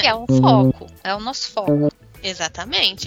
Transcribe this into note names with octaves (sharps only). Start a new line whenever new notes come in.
C3
D3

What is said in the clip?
Que é um foco, é o nosso foco. Exatamente.